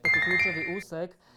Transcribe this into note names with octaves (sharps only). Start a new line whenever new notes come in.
C7
A6
A#6
C7
D7